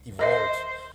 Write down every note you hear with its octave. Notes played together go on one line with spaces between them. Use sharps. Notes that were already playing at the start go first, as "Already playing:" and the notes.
A#4 C5 D#5 E5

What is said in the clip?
evolved